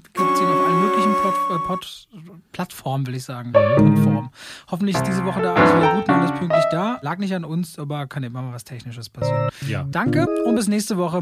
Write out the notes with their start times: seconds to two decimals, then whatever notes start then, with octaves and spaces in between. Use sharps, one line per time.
0.17 F#3 C#4 D4 C#6
3.54 C#5 D5
3.77 A2 D3 D#3 G#3
4.94 C2
5.39 A4
5.56 E2 G#2 B3 C#4 D4
5.81 A4 G5 A#5
6.09 C#3 D4 F#4
6.50 D#5 E5
9.22 A#2 D3 C5 D5 A#5 E6
9.62 C#3
10.06 A#2 D3 D#3 B3 D4 F4
10.27 E4 G#4 D#5 D#6